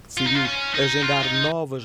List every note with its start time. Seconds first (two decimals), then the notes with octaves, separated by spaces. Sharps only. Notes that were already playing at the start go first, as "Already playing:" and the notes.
0.18 F4
0.27 D#4
0.35 F4
0.45 C#4
0.74 D#4
1.02 F4
1.23 D#4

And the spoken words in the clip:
que decidiu agendar novas